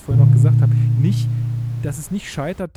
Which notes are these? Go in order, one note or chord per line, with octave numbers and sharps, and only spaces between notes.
A#2 D3